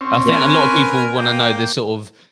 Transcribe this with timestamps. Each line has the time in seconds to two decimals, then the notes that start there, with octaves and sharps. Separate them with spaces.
0.01 C4 C#4
0.32 A#4 B4 G#5
1.17 A#3 G5